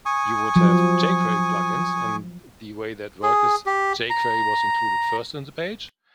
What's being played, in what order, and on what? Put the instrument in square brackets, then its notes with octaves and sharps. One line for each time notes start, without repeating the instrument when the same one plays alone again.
[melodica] G#5 C#6 D#6
[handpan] F3 F#3
[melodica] G#4
G4
A#5